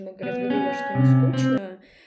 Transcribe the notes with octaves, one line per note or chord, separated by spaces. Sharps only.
B3
C#4
C3
C4